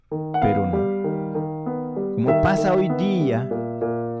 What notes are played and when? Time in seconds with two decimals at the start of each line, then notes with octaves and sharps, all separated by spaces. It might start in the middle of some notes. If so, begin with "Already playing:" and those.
0.11 D#3
0.34 F#5
0.42 B3 F5
0.73 G3
1.04 D#3
1.35 D#3
1.66 B3
1.96 G3
2.27 D#3 E5
2.58 D#3
2.90 B3
3.20 G3
3.51 A#2
3.81 A#2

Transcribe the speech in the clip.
pero no. Como pasa hoy día,